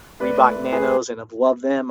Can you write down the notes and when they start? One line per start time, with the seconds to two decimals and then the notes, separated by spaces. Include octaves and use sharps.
0.20 A3 B4 D5
0.37 A3
0.55 A3
0.72 A3 G#4 B4